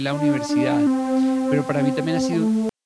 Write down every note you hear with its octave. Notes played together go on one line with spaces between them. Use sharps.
D4
D4
C4
A3